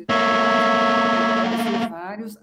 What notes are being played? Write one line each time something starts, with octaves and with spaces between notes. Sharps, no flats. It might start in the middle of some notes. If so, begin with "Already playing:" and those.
A3 A#3 C#5 E5